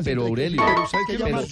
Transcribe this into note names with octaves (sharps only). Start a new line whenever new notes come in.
E4 A4 D#5 C#6
B5
C#6
B5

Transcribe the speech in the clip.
Ah, pero Aurelio, pero,